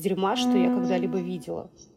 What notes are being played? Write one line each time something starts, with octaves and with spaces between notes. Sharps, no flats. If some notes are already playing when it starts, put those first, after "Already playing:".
B3